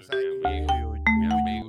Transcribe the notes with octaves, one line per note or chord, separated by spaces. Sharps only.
G4
D2
G5
A3
F#5